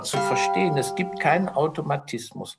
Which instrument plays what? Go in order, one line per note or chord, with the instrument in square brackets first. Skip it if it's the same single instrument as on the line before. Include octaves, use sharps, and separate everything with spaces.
[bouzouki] G3 F5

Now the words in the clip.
zu verstehen, es gibt keinen Automatismus